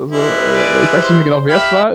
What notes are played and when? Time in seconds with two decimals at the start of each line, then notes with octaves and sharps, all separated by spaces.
0.11 G3 G#3 E4 B4
0.54 G#4 D5
1.00 C5
1.49 G4 E5 F5 B5